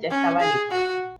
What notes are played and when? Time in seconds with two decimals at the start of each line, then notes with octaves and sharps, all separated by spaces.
0.10 C#4
0.40 G#4
0.71 F#4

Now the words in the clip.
ya estaba listo.